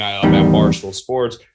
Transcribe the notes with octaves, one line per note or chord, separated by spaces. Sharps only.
E2 A2 D#3 G3 D#4